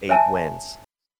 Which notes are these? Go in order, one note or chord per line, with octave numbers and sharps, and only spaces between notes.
C#5 E5 G#5 A5